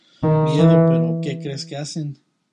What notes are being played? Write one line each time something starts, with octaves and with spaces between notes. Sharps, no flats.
D#3
E3